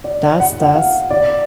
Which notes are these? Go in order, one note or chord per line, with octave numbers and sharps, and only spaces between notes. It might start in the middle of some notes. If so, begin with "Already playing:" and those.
D5
F#5
F#5
F5
D5